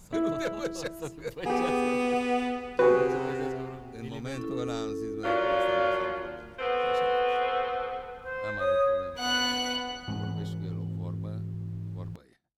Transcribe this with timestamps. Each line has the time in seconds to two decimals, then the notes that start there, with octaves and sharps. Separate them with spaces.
0.13 E4
1.46 B3 G4 G#4
2.79 C3 F#4 G#4 B4
4.34 C#4 E4 A4
5.24 F3 F#3 A#3 D4 F4
6.59 B3 C4 F#4 A4 B4 C5
8.23 C5
8.59 C#5 D#6
9.18 B3 F#5 F#6
10.08 G#2 E3 G#3 C4